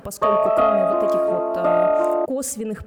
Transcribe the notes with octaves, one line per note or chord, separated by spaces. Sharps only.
A3 C#5 D#5
E5
C#4 D#5 F5
F4
A3
D4 D#5 F5
F4